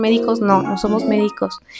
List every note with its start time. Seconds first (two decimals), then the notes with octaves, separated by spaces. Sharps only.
0.06 A#3 E4 F#4 A#4 C5
0.48 C#3 C#4 E4 F4 G#4
0.63 F#5 G#5 C#6 F6
0.84 F#3 G#3 D4 F4 F#4
0.98 C4 C#4 F4 A4 E5
1.18 A#5 D#6